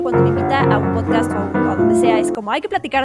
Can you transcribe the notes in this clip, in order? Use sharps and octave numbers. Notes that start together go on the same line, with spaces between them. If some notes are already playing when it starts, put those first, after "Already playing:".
Already playing: F4
F#2 C#3 F3 A#3
G1
F#2 C#3 F3 A#3
F#2
D#3 G3 B3
F#2
D#3 G3 B3
A2 F4
E3 A3 C4 D#4